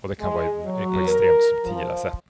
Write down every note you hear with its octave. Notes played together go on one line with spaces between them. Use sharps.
G#3
F#3
A#4
F3